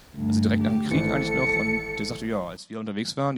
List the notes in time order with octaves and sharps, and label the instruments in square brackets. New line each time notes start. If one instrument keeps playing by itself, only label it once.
[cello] D2 G2
G4
[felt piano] G#1 E3 [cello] A4 [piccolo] C#7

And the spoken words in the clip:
also direkt nach dem Krieg eigentlich noch und der sagte, ja, als wir unterwegs waren,